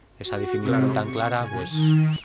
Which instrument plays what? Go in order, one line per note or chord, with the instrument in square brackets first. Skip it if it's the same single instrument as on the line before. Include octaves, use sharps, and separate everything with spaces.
[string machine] F#4
C3
C#6
G#5
D#3